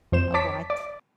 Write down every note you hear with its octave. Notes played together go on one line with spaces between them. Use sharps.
F2 C5 E7
C#5 A5 D6 B6
D5